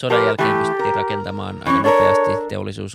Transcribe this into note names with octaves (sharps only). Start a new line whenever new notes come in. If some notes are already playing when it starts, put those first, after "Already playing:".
F3 G4 A#4 B4
E3 A3 G4
A#4
E3 C#4 C#6
D4 A4 A#4 C#5